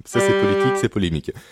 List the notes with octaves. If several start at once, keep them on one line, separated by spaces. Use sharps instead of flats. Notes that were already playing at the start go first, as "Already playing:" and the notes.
G3 G4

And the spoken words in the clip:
Ça c'est politique, c'est polémique.